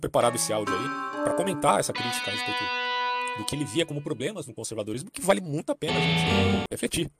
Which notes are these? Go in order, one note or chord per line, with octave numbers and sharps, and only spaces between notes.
E3 C#5
C#4 G4 C6 E6 G6
D4 G#4
B4 F#5
E2 B3 A4
F#2 D3 G3 A#3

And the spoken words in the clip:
preparado esse áudio aí para comentar essa crítica a respeito do que ele via como problemas no conservadorismo, que vale muito a pena a gente refletir.